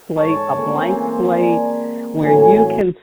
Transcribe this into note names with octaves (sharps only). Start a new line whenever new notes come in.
G#2 C#5 A5
C#3 A#3
E3 C4
G#4 D5 A#5
A2 E3 F#3 G#4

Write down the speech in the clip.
slate, a blank slate where you can